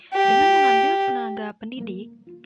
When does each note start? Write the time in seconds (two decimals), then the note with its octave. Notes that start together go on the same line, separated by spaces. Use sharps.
0.14 G4